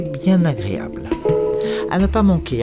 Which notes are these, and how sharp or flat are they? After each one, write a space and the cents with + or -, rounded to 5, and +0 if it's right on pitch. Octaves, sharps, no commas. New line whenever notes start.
G#4 +45 B4 +0 D#5 -35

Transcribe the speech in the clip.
bien agréables. À ne pas manquer,